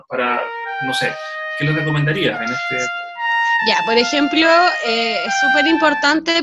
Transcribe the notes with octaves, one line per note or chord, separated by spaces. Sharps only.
A#4
G5
D#5
F5
A#5
A5
F5
D#5
F5
G5
A5